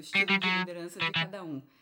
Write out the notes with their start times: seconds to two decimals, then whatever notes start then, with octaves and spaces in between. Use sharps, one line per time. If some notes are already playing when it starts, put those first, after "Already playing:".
0.15 G3
0.30 G3
0.44 F#3
1.02 E3
1.16 E3